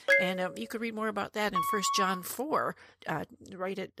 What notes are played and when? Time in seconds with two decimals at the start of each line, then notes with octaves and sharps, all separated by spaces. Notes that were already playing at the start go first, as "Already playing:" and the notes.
0.08 C#5 G#6 C7
1.55 C#6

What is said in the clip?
And um, you could read more about that in First John 4, uh, right at